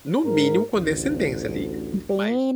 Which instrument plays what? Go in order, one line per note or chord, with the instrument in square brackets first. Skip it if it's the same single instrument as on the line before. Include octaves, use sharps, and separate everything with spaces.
[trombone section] G#2 A#4
A1 D2